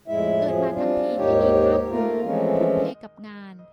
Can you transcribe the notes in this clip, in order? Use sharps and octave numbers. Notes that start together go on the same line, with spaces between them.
F2 A2 G#3 E4 E5
F3 F#3 G#4
G3 C4 D4 F4
D#2 G#2 D#3 D#4 G4 C#5
A3 A#3 F4 A#4
E3 F3 G#3 A3 C4 C#4